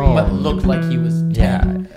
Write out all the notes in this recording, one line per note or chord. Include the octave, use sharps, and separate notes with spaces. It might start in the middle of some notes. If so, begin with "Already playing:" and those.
E3
G3
F#3
F#3
E3
F#3
F#3